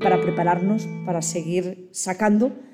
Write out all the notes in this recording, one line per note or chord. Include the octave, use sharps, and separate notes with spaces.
E3 A3 E4 A4 B4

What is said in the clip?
para prepararnos para seguir sacando